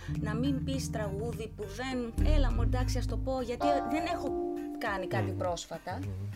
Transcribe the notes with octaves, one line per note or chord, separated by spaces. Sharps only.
E2 D3
D1
G#1 C4
D4 F4 G4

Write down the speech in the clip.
Να μην πεις τραγούδι που δεν, έλα μου εντάξει ας το πω, γιατί δεν έχω κάνει κάτι πρόσφατα.